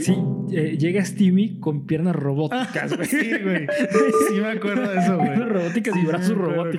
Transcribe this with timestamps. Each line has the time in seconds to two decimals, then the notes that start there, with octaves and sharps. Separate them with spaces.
0.07 C3 D#3 F3 G3 G#3 B3
3.69 D5
3.94 A4
4.13 A4
4.97 F5
5.19 F#5
5.42 B4
5.92 A#5